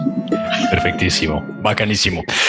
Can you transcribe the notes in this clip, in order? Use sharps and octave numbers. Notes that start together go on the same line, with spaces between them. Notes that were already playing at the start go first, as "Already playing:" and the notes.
Already playing: B2 F#3 A3 E5
E5
F5
F5
C#3 E3 G#3 F5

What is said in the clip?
Perfectísimo, bacanísimo.